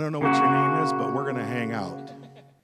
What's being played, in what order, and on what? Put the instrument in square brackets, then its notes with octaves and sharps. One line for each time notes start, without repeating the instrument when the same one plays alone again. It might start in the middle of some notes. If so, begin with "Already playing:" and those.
[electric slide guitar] C#3 A#3 F#4